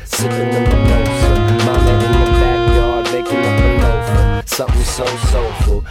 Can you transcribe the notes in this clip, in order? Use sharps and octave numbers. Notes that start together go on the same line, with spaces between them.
A#2 B3
G#2 C#4
A#2
B2
G#2 F4
G#2
A#2
A#2
G#2
G#2
A#2
B2
A#2
A#2 C#4
G#2
A#2
A#2 A#3
G#2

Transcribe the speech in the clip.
Sipping the mimosa. Mama in the backyard baking up a loafer. Something so soulful.